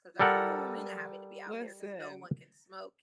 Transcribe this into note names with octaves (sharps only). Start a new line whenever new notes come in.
G3 A4 A#4 F#5